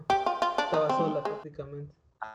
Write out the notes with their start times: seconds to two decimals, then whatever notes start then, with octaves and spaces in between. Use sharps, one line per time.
0.10 G4
0.26 F4
0.42 F4
0.58 D4
0.74 D#4
0.89 C4
1.25 G#3